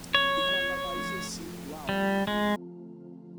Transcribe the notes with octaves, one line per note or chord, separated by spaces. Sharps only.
C#5
G3
G#3